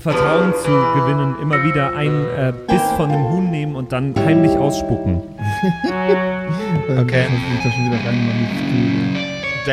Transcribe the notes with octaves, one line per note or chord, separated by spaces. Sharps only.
E2 G2 F3
E3
F3 E6 A#6 C#7
B2
D#3 A#3 B4 C5 G5 G#5
F4 A4
D#3 G3 E4 F#4 G4 C#5
G#5
F#3
A4
F2
G#5
G3 A#3
F#2 C#3
D5
C#5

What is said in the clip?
Vertrauen zu gewinnen, immer wieder einen äh, Biss von dem Huhn nehmen und dann heimlich ausspucken. Okay. Das hast du dich da schon wieder rein manövriert, ey. Da